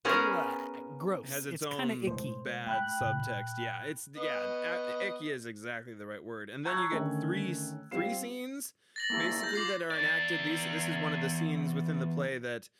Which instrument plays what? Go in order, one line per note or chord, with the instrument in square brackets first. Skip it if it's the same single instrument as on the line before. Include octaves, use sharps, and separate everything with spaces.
[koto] B3 C#4 G#4 A#4 C5
[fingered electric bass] B2 G#3 A3 [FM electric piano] C5
[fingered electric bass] A3 [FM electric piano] G5 B5 F#6
[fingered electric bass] A2 C#3
A#2
[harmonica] B3 D#5
[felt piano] A5 A#5 C#6 E6 F#6 G#6
D3 D#3 A3 C#4
G3 C4 F4 C7 E7
[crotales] A6 A#6 F#7
[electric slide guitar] A#3 E4 G#4
[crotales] G6 A#6
[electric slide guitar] F4 [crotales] D6 C7 F#7
[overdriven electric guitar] E2 D5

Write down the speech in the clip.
gross. Has its, it's own icky. bad subtext. Yeah, it's yeah, icky is exactly the right word. And then you get three three scenes basically that are enacted. These this is one of the scenes within the play that